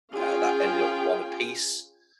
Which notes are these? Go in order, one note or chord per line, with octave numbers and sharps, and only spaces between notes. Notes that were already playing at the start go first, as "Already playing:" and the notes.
C#4 F4 G#4 F5 G5 G#5